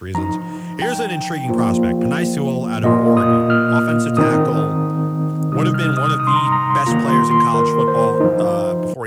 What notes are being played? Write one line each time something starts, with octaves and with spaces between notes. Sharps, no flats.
F3 D#4 A#5
G5
F3 A#3 F4
A#2 A#3 F4 D#5
D#6
F6
D#3 C4 D#4 D#6
C3 G3 D#4 D#6
F6
D#6
D#6
C6
A#5
A#5
C6
D#3 A#3 F4 A#5
C6
C6
A#4
C5
F3 D#4